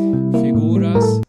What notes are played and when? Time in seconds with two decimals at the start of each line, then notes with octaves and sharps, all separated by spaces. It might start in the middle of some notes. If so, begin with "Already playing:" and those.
Already playing: G3 E4
0.13 C3
0.34 A#3 E4
0.55 A2
0.76 G3
0.95 A2 A#4
1.02 A4